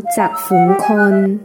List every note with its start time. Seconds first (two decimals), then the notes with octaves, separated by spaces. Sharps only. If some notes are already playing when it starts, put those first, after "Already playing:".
0.05 F5
0.18 A#5
0.33 E6
0.50 F#5
0.67 G4
0.81 G#5
0.96 F#6
1.11 E5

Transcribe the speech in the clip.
จากฝูงคน